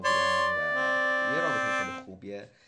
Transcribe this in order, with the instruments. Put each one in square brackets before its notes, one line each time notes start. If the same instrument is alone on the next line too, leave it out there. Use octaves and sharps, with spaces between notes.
[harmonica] C#5 C6 [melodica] D5
[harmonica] C4